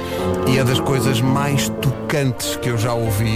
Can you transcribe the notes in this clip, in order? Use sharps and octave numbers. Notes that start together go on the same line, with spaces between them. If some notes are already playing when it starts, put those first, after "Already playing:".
F#2
A3
E3
A2
A2
A2
A3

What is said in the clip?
E é das coisas mais tocantes que eu já ouvi.